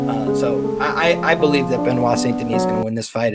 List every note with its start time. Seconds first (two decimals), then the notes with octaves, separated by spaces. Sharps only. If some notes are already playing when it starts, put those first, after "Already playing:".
Already playing: C#3 B3
0.27 G#3
0.63 A3
1.02 F3
1.39 F3
1.78 D4
2.15 B3
2.53 F#3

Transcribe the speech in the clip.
Uh, so I, I believe that Benoit Saint Denis is going to win this fight,